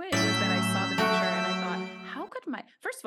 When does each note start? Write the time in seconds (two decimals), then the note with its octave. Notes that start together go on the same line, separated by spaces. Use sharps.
0.12 A2 F#3 C#4 D5 E5 E6 G6 B6
0.98 F#3 A3 F#4 D7